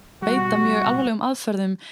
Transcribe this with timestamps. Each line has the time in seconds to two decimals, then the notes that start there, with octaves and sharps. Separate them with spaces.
0.22 G3 F#4
0.38 B2
0.54 G3
0.69 C#2
0.86 B2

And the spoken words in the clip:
beita mjög alvarlegum aðferðum